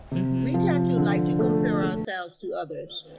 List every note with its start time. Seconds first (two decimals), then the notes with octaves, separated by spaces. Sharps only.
0.11 C3
0.54 F3
0.97 D3
1.39 A3
1.83 A3